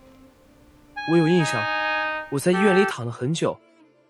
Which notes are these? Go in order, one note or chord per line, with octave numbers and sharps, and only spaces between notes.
G#5
D#4
G4 A4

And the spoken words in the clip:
我有印象，我在医院里躺了很久，